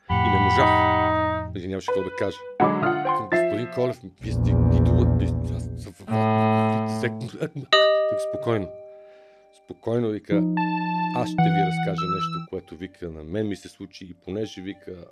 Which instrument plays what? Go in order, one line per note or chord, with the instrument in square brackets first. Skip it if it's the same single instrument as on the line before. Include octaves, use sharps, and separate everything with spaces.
[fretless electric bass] F2 A2 [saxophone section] G4 F#5 [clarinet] B5
[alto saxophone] D#4
[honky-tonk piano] B4
[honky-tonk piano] D3 F#3 G#3 [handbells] F#5 B5 D6
[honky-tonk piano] D3 F4 F#5 [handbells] E5 D#6 F6
[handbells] C5 G5 C6
[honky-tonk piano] F3 E5 C7 [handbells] A6
[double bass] A#1 E2
[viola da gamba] A2
[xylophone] G4 D#5 D#6 F#7
[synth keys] F3 D#4
[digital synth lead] A5
[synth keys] E3 [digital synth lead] F#5
[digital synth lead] E6